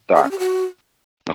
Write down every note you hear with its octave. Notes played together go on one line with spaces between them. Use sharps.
G#4
C#4
G4
F#4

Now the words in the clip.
так, на